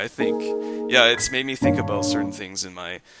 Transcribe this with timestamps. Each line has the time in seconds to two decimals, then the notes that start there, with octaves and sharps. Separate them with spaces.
0.19 A#3 D#4 G#4 A#4
1.14 G#6 B6
1.61 A#1 G2 D#3 C#5 F5